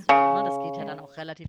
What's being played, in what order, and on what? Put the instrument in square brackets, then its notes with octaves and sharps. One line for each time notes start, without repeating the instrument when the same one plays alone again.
[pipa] C#3